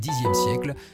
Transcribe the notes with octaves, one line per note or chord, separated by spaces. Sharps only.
A5
F#3 B3 B5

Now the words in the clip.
10e siècles,